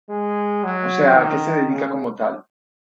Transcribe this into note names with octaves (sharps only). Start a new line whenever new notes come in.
G#3
F#3
D#3
C#3